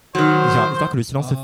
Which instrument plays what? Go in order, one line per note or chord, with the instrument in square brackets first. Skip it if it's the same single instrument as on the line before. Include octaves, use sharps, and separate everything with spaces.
[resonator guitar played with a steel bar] D#3 F#3 [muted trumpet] C5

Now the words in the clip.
genre histoire que le silence se Oh.